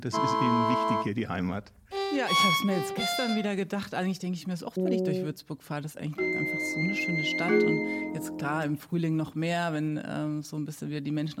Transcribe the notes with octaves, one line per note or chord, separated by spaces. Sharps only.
A3 E4 C6
G4
C#6
G4
F5
F#3
F2 D#4 F#4 C7
A3 F4 G#4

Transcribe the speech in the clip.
Das ist Ihnen wichtig hier, die Heimat. Ja, ich habe es mir jetzt gestern wieder gedacht. Eigentlich denke ich mir es oft, wenn ich durch Würzburg fahre. Das ist eigentlich einfach so eine schöne Stadt. Und jetzt klar, im Frühling noch mehr, wenn ähm, so ein bisschen wieder die Menschen